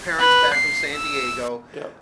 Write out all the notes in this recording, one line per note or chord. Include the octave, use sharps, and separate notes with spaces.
B4
C7
E6